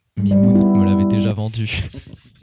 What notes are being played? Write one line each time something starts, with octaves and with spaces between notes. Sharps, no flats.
G3
G3
B3
E4